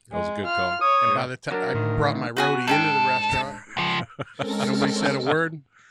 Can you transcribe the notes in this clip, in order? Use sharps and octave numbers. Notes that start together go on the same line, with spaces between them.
G#3
F4 F6
C#5 D#6
F#3 D4 A#4
D2 A2 D#3
B3 F#4 G#5
G#2 D4 A4 G5
C#2 F3
G#3 C4 C#4 A4 A#4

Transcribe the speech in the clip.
That was a good call. And Yeah. by the time I brought my roadie into the restaurant, nobody said a word.